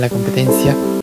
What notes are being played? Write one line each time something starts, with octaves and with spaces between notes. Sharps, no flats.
G3
C4 E4 A4 C5
G3